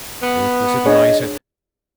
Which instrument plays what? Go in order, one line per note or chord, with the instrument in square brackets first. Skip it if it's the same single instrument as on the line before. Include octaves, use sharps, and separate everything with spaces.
[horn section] B3
[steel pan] D4 G#4 C#5 [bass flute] D#5